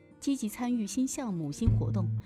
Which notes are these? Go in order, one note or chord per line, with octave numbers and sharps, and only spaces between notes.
A2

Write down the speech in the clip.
积极参与新项目、新活动，